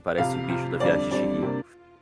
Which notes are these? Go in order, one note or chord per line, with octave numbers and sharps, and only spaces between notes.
F2 C3 F3 F5
F2 C3 F3
F2 D3 G3 C4 D5
F2 D3 G3 C4 D5
C3 A#3 D4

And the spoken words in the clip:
parece o bicho da viagem de Shihiro.